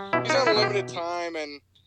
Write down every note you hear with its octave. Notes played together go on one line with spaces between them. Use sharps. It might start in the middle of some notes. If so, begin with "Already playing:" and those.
Already playing: G3
B2 E4
D#4
B3
E4
B2
G4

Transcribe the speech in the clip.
he's on limited time, and